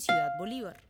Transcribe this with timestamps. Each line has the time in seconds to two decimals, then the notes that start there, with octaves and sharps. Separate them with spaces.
0.09 F5